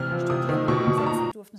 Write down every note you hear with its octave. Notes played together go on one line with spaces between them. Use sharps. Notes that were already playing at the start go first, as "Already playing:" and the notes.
Already playing: C3 E3 F6
F3
C3 D#6
D#3
B2 C#6
B2
A5
A#2 A#5